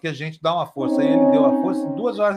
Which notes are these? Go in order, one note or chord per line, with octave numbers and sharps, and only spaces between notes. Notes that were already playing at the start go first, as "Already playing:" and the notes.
C4 C#4 D#4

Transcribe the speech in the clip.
que a gente, dá uma força. Aí ele deu a força, duas horas